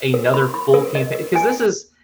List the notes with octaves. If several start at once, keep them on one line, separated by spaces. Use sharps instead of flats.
A#4
B5
B5
A#4
D#5
A#4
G#5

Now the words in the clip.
another full campaign because this is